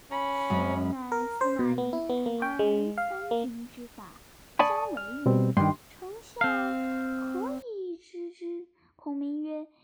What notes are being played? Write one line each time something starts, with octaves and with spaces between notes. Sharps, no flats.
C#4 B5
F#2 F#3 G#3
A#4
C5
B2
B3
E4
B3
A#3
G5
G#3
F5
A#3
D5 G#5 A5 B5 C#6 D#6
F6
B2 G3 C4
G2 D#3 C6
C4 F5